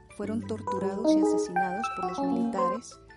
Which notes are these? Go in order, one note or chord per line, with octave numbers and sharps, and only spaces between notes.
G2
B4
G3
D#4
G#4
G5
E6
F#4
C#4
A#3
C5